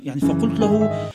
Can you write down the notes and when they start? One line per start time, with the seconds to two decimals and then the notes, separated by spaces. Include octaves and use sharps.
0.22 F#2 C#3 E3
0.61 G#2 D#3 G#4 G#5
0.71 E5
0.81 E5
0.90 D#5